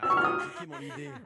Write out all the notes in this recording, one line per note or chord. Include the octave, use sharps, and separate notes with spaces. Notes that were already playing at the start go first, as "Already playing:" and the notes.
E6
C#6
F6
D#6